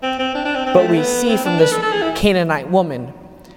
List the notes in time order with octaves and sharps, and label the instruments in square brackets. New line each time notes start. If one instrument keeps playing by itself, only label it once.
[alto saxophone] C4
C4
D4
D4
C4
C4
A3
A3
B3
C4
D4
B4
A4
A4
G#4
E4